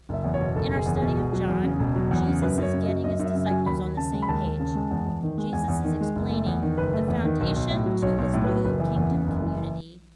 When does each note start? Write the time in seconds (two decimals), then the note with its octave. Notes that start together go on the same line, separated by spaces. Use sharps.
0.09 F#1 E5
0.24 E2
0.34 C#5
0.39 B2
0.55 F#1 A4
0.71 F#1
0.76 G#4
0.86 E2
0.96 G#4
1.02 B2
1.18 E1
1.33 F#3
1.48 E2
1.64 C#3
1.80 E1
1.96 F#3
2.11 E2
2.27 C#3
2.42 F#2 B4
2.58 F#2 C#5
2.74 C#3
2.83 D#5
2.89 F#3
3.04 F#2 D#5
3.19 F#2
3.25 E5
3.35 C#3
3.46 G#5
3.51 F#3
3.66 D#2 B5
3.82 D#2
3.97 C#3 A5
4.13 G#3
4.22 B5
4.28 D#2 A5
4.44 D#2
4.60 C#3
4.75 G#3
4.91 E2
5.06 E2
5.23 D#3
5.38 G#3
5.53 E2 G#5
5.68 E2
5.84 D#3
6.00 G#3
6.15 F#1
6.30 A3
6.46 E2
6.62 D#3
6.78 F#1 B4
6.93 A3
7.08 E2
7.24 D#3
7.40 B1
7.56 B1
7.70 A2
7.86 F#3
8.02 B1 C#5
8.18 B1 C#5
8.34 A2
8.44 F#3 B4
8.64 F#1 B4
8.79 E3
8.96 E2
9.11 C#3
9.27 F#1
9.42 E3